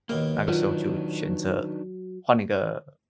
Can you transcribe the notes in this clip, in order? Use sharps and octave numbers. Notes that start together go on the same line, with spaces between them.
D#2 B2 A#3 A#4
F#3 D4 D#4 F4 B4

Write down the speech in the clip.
那个时候就选择换一个